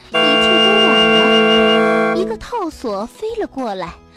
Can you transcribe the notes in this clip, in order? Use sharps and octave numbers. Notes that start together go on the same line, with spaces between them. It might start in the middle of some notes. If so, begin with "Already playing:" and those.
E3 A3 F5 G5 C#6 F7